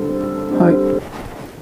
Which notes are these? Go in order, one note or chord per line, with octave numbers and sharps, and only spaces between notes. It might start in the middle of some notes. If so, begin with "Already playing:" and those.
Already playing: D3 G3 C4 A4
D3 G3 C4 G4